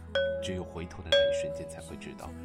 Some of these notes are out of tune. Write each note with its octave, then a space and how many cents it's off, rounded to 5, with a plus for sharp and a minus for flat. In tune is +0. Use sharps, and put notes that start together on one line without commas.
C#5 -10
C#5 +30